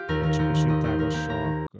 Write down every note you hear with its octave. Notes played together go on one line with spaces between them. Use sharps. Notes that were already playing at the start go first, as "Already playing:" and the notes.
Already playing: F4 G4
D#2 A#4
D#3 A#4
D#2 C5
D#3
D#2 D#5
D#2 C5
D#2 A#4
A#3 G4
A#3 A#5
D#3